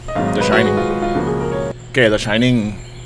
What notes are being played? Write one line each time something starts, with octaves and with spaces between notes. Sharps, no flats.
D#5
G#1 G#2 F#3 F5
D#5
B4
F#4
G#4
F4
F#4
F4
C#2 C#3 F3 A#3 F#4
G#4
A#4
C#5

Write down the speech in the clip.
The Shining. Que The Shining,